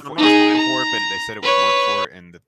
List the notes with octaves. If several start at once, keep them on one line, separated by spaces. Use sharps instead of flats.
D#4 G#4
A#5
B4 C#5